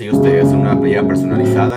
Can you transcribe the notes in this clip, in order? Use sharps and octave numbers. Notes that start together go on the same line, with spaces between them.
F#2 C#3 G#3
F#2 C#3 G#3
F#2 C#3 G#3
F#2 C#3 G#3
A2 F#3 C4